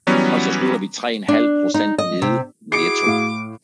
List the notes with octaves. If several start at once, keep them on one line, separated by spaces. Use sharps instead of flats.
E3 F#3 G3 B3 C#4
D4
D#4
D#5
C3
E4 F#4 G#4 D6 C7 C#7
A2 F5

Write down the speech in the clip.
og så slutter vi 3,5 procent nede netto.